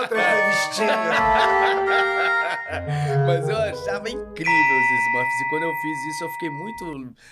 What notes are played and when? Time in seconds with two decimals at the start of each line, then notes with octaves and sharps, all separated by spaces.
0.15 D#3 D5 C#6
0.77 A3 C#5
1.12 A#3 A4 B5
1.41 G4
1.87 A#4 F5 A#5
2.70 F2
2.87 D3
3.07 C#3
3.41 D#3
3.56 F2
3.72 B4
3.93 G#3
4.12 G#4
4.44 A#5 B6 D7 D#7